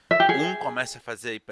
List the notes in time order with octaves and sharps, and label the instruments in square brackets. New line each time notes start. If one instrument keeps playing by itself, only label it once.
[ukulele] E5
G4
G#4